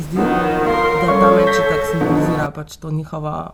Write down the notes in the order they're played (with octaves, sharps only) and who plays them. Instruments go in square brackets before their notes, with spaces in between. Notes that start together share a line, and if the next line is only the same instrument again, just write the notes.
[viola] D#3 [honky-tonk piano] F3 F#3 B3 [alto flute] F#5
[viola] A#4 C6 [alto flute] F5
[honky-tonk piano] G3 C#4 [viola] A4 [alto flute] C#5 [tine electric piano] C#6
[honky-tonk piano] G6 A#6 B6
[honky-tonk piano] B2 D3 F3 [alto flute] D#4